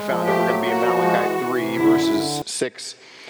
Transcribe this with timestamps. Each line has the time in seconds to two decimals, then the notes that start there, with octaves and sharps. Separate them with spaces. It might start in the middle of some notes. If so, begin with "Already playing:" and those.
Already playing: G#3
0.08 F3
0.27 A3 G4
0.46 F#3
0.64 A#3 F#4
0.83 F3
1.01 G#3
1.20 E3
1.38 E3
1.58 C3
1.75 D3 E4
1.94 F#2
2.13 D3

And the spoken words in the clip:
found it, we're going to be in Malachi 3, verses 6